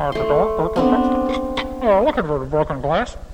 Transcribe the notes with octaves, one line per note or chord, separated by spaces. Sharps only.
A3 C6
B3 C4 D4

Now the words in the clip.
oh, looking for the broken glass.